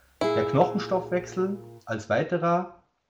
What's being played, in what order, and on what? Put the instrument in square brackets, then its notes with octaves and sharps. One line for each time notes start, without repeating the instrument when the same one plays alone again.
[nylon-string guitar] A#2 G#4 [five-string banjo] E4